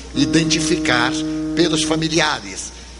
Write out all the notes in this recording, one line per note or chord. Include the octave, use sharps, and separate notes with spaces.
D#3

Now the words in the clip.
identificar pelos familiares.